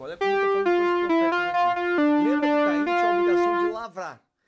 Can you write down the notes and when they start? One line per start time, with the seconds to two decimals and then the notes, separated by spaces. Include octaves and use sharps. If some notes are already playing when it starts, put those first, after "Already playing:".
0.21 G4
0.66 F4
1.09 E4
1.32 F4
1.54 F4
1.76 F4
1.98 D4
2.42 D4
2.86 F4